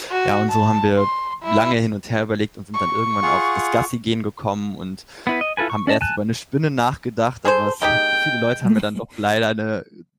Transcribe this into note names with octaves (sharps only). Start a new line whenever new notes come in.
F#4
A5
C6
E4
C#6
F4 G#4 F#5
B3 E4 B4
D#5
E4 F4 A4 B4 G#5
C#6
C#4 D5 D#5 A5
G#5 A5 F#6
G#4 A4 C5
G#3 D#4 G4 G5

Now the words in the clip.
Ja, und so haben wir lange hin und her überlegt und sind dann irgendwann auf das Gassi-Gehen gekommen und haben erst über eine Spinne nachgedacht, aber es, viele Leute haben mir dann doch leider eine